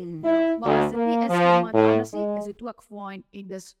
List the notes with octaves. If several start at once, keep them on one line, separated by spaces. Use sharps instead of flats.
E4
D2
A#3
F3
A2
G#3